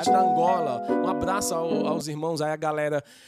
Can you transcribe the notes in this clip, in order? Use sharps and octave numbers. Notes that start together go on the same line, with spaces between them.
G#3 B3 F#4 B4 F#5
F5
B3 D4 F#4 B4
G#3 B3 D4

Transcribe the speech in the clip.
gente da Angola. Um abraço ao- aos irmãos aí, a galera